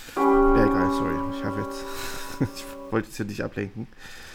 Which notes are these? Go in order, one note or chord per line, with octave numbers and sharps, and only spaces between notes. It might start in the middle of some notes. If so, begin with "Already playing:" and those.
G3 C#4 G4 B4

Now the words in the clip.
Ja, egal, sorry, ich habe jetzt, ich wollte jetzt hier nicht ablenken.